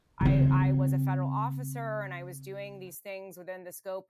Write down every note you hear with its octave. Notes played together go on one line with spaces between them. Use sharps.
C#3 C4